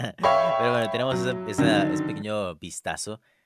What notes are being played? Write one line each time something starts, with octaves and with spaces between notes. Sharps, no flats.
C#5 E5 F5 G5 B5 C#6
F#3
D3 D#3 F#3